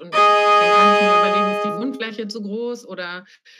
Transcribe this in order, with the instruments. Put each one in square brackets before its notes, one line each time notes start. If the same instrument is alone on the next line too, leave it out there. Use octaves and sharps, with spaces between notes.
[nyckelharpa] G#4 D#5